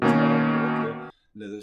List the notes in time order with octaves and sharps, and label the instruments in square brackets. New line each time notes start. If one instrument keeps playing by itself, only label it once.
[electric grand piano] B2 D#3 A#3 C#4